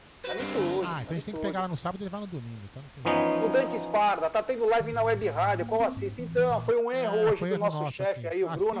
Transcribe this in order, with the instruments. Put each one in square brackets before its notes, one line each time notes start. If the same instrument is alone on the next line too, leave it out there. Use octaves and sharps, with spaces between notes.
[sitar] F#4 B4 [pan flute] C5
[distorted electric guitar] G2 C4 [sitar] G3 A#3 [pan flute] D4
[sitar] D3 G#3 A#3
[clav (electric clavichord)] E3 F3 B3 C#4 D#4 D#5
[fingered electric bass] D#3
A2
A2
A#3
C4
G#2
E3
E3
A#2